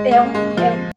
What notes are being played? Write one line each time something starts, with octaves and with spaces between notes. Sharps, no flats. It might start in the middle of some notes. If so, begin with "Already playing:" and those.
Already playing: G#3
A#3
G#3
F3